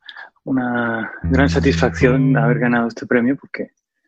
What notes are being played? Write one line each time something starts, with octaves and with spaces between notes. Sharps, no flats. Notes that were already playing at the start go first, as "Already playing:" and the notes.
E2
D3